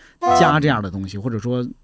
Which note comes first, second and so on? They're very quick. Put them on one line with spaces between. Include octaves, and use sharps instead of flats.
F4 B3 E5